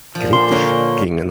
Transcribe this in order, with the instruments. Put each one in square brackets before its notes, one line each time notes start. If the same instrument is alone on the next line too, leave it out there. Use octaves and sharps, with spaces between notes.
[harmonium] A#2 [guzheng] F3
[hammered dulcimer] D3 A#3 [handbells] C6
[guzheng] D3 F3 A#3 [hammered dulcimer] C#5 C#6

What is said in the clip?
kritisch gingen.